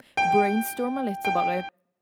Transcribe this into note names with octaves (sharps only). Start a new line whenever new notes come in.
G5
G5